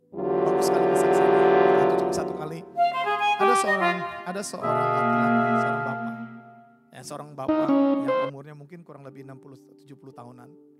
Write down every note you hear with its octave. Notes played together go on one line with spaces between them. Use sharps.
E2 D3 F#3 F4 G4
F5
C5
G#4
G#5
G4
D#5
F4
B2 A#3 G#4 E5 F5
D#4
C#4
C5